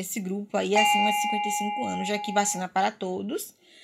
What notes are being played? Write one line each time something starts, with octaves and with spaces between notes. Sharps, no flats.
G#5 C7 D7 F7